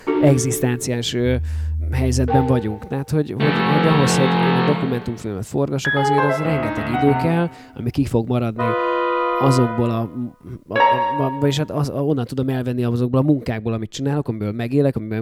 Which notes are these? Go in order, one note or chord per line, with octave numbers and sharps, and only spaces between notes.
D4 F#4 A4
D#2
A#4 G5 A5
F2 A3
G#6
G#4
C5
E5
D2
D#4
D2
F#5
C3
F4 B4 D#5
C#5 A#5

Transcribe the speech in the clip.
egzisztenciás helyzetben vagyunk. Tehát, hogy, hogy, hogy ahhoz, hogy én egy dokumentumfilmet forgassak, azért az rengeteg idő kell, ami ki fog maradni azokból a, a, a, vagyis hát az, onnan tudom elvenni azokból a munkákból, amit csinálok, amiből megélek, amiből